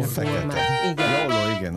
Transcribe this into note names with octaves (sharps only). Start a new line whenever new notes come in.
E3 A3
A#4 G5
A2 F4 B4 F5
E4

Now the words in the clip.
formát. Igen. Ja, olló, igen,